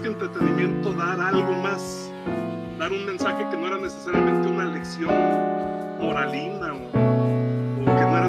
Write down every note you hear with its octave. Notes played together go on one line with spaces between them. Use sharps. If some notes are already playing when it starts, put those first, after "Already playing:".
Already playing: A2 F3 A3
D3 F3 B3
C#3 F#3 C#4
A2 F3 B3 F4
G#3 C#4 G#4
F3 B3 F4 G#4
F3 G#3 D4 F#4
D3 F#3 A3 D4 F#4
B2 A3 C#4
B2 F#3 C#4 F#4 A4